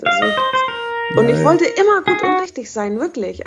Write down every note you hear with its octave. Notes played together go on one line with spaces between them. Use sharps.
F5
D#5
C5
C5
A#4
G#4
F#4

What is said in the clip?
Also, und ich wollte immer gut und richtig sein, wirklich.